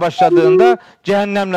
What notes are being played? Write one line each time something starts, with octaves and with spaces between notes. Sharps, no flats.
F#5
F4
F#4